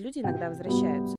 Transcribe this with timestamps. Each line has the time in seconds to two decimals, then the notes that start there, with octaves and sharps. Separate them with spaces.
0.24 C3 G5
0.67 G3 B3